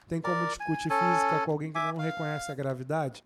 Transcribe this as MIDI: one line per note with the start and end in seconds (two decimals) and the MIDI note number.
0.24 0.53 70
0.24 0.53 74
0.60 0.86 80
0.90 1.44 61
0.90 1.44 69
0.90 1.44 80
1.75 1.90 76
1.75 1.90 80
1.75 1.90 86
1.99 2.52 77